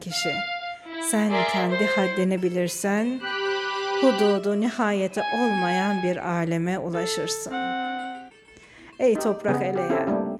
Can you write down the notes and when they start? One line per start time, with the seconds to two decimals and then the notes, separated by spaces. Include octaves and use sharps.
0.10 F5
0.86 E4
1.29 G#4 A#4 D5 E5 C6
1.69 C5
3.19 G4 B5 F#6
5.18 G#5
6.94 A4
7.49 C4 F#5
9.15 D#4 G4
9.48 C#3 B3 G#4
9.76 G4
9.90 C4 C#4 E4 G4 A4
10.07 G3 A3 A#3 D4 E4 G4